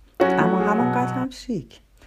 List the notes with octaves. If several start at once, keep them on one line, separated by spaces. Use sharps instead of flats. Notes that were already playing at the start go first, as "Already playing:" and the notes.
F#3 C#4 F#4
A3
G#4
B2
B2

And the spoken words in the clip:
اما همانقدر هم شیک.